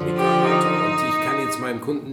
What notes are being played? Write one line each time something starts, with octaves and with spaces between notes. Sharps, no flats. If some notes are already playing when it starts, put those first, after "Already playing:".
Already playing: D3 F3
G4
D#4